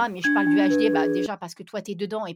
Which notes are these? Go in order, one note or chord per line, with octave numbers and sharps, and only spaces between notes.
D4 G#6
D4
B4
G#4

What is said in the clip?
hein, mais je parle du HD bah, déjà parce que toi tu es dedans et